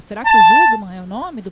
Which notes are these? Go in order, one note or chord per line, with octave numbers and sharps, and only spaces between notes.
A5